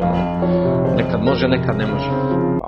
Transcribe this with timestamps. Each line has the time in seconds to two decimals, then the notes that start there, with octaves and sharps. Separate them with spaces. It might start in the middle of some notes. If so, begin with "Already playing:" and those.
0.02 F2 F5
0.22 F2
0.42 F3 C#5
0.63 C3
0.84 F2 C5
1.05 F2
1.27 F#3 A#4
1.47 C3
1.68 C#3
1.89 C#3
2.10 C4
2.31 F3